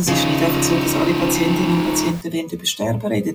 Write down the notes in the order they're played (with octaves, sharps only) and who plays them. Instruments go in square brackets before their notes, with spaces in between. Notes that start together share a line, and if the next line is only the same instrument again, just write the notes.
[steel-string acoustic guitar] C#3 [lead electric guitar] F3 D#4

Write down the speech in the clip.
Es ist nicht einfach so, dass alle Patientinnen und Patienten wollen über Sterben reden.